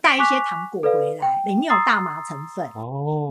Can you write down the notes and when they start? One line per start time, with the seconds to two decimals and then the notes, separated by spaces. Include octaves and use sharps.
0.04 B6 C#7 D7
0.18 G#5 C#6 D6 F#6 B6 F7
0.83 A4 B4 D5 F5
1.22 G5
1.70 A#5 C6 D#6 E6 A6 C7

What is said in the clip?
带一些糖果回来，里面有大麻成分。哦。